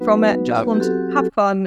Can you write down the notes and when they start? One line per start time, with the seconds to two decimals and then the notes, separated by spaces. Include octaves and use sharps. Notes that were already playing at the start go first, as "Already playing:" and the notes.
Already playing: F#3 B3 D#4 F#4 B4
0.74 G4
0.80 F#3 C4 F#4 A4
1.11 A4